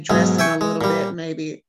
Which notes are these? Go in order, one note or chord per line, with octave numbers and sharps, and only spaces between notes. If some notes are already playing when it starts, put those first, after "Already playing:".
B1 G#2 G#3
E5 G5 G#5 C#6
G#3
A#2 G3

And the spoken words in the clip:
dressing a little bit, maybe